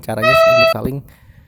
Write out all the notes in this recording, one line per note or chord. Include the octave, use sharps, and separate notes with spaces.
E5